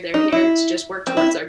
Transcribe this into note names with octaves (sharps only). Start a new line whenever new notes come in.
D#4
E4
C4
E4